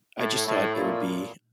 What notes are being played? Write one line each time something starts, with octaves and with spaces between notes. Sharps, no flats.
A2
A2
A#2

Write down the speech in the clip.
I just thought it would be